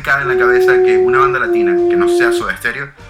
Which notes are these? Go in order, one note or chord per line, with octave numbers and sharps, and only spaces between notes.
F#4
F4